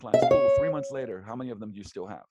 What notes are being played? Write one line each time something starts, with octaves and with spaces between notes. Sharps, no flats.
E5
F5
C#5